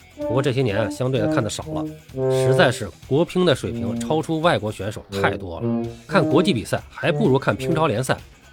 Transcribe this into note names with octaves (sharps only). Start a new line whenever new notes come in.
D4
D4
D#3
D#3
C3
A#2
G2
A#2
D#3
D3
C3